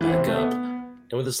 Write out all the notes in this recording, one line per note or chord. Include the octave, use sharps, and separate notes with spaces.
E3
C4
C3
A3
B3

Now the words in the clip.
back up. And with his